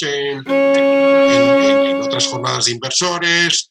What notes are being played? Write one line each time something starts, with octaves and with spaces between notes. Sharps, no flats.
C#4 C#5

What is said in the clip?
en, en, otras jornadas de inversores.